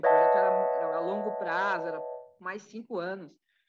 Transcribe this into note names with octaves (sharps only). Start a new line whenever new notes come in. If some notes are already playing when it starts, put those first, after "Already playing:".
B4 C#5 D#5 E5 F#5 A5